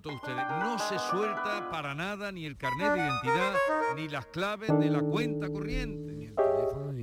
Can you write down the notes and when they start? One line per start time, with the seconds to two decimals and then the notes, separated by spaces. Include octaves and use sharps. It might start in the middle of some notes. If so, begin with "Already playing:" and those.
0.09 C6
0.23 D4
0.38 G5
0.49 A#4
0.61 B4
0.79 G#3
0.95 B3
1.09 D5
1.22 E5
1.37 B4
1.52 F4
2.64 B5
2.81 D4
2.98 F#5
3.09 D#6
3.26 A#4
3.39 C5
3.53 C#5
3.68 D#4
3.80 A#4
4.69 D#3 D4 A4
6.37 G4 G#4 C#5 D#5 E5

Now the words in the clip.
todos ustedes, no se suelta para nada ni el carnet de identidad, ni las claves de la cuenta corriente, Ni el teléfono, ni,